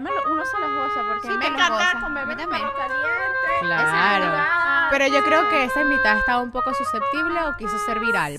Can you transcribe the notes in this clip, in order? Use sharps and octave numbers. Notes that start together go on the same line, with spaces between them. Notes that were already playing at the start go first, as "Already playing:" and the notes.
C#5
D#5
C5
G#4
G4
D#4
C#4
D#4
F4
D#5
C#5
C#5
C5
A#4
C5
C5
C#5
C5
A#4
G4
F4
C#4
C#4
G#4
C5
D#5
C#5
D#5
C#5
F4
D#4
F4
G#4
A#4